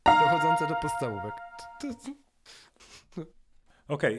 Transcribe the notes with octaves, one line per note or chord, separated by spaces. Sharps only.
F5 A#5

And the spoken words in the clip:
dochodzące do podstawówek. Okej.